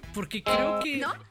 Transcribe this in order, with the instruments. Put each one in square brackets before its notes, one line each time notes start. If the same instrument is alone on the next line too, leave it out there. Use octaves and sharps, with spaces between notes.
[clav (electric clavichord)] G#3 C4 [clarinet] E6